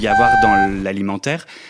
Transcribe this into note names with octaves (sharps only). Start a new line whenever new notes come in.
G5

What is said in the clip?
y avoir dans l'alimentaire.